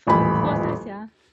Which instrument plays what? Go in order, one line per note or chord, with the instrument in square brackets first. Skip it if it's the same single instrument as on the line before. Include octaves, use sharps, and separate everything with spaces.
[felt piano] D#1 A1 F2 G#5 B5